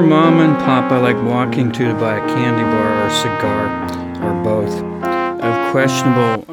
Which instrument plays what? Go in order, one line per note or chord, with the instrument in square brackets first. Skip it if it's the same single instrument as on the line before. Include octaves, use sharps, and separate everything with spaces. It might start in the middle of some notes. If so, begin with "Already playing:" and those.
Already playing: [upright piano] D#3 F#3
[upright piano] C4 [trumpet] C#4
[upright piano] C4
G#3
A#2
[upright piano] D#3 [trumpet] D#4
[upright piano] D#3
D#2
D#3
F2
F2
F3
G#3
[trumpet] C4 [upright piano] F4
[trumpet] C#4 [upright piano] F4
[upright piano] C3 [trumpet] C4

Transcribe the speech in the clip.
mom and pop I like walking to to buy a candy bar or a cigar or both of questionable